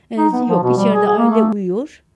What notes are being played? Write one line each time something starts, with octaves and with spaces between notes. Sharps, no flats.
D#4
B3
F3
B2
G3
G#4
G#4
A#3
A3